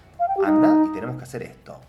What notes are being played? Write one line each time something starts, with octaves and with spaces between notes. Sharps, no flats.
F5
G5
G4
D#4